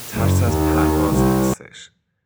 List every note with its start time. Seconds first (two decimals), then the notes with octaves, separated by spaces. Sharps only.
0.13 F#1
0.46 D#2
1.12 C2